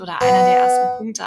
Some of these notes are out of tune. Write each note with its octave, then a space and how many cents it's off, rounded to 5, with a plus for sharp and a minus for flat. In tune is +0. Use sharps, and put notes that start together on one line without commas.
B3 +15